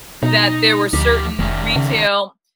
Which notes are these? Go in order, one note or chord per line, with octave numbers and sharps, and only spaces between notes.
B2 D#4 D#5
D2 F3 G4
F1 D#3 C#4
C#3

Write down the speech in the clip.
that there were certain retail